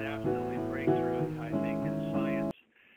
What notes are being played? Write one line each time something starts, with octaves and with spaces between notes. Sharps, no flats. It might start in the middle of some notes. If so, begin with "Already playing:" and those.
Already playing: A2
E3 B3 F#4
A2
E3 B3 F#4
D#3
G#3 C#4 E4
D#3
G#3 C#4 E4